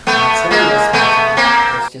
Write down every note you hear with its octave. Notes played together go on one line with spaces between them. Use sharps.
A3 B3
G#3 A#3
A3 B3
A#3 C4